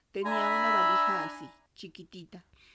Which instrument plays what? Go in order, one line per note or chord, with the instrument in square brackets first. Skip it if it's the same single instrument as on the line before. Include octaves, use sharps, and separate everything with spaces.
[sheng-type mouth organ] D4 G#5 A#5 [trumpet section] E5 B5